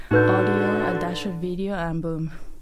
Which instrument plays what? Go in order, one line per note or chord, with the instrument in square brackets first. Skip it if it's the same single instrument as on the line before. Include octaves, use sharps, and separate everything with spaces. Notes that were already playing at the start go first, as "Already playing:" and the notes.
[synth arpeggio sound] A2 [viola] D3 [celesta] D#4 B4 G6 [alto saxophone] F#4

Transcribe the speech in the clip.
audio, a dash of video, and boom.